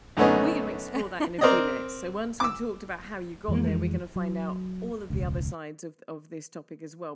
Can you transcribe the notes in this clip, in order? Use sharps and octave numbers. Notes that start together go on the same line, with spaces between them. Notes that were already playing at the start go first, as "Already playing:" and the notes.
F#2 D3 A3 B3 C#4 D#4
C4 A#4 C5 D5 D#5
D6 E6
F2 E3 G#3
F#3
E1 C#2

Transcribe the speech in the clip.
We're going to explore that in a few minutes. So once we've talked about how you got there, we're going to find out all of the other sides of, of this topic as well.